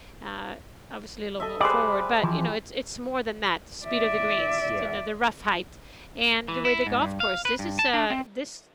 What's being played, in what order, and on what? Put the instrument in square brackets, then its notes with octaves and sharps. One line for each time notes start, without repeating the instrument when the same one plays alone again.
[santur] A4 D#5 E5
[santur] G3 G#3 B4 [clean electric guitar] C5 D5
[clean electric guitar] E3 F3
[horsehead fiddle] D5 E5
[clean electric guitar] E3
E4
G#2
G2
F5
B4
G2
A5
D4
C4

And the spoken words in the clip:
Uh, Obviously, a little more forward, but you know it's it's more than that. Speed of the greens, you know, the rough height, and the way the golf course. This is uh, this